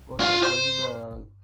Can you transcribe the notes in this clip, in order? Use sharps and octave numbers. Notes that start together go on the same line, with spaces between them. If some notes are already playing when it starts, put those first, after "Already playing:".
F4
C5